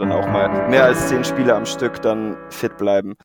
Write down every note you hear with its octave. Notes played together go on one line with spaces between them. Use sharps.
G2
A1
G3
E3
C#4
C#4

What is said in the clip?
dann auch mal mehr als zehn Spiele am Stück dann fit bleiben.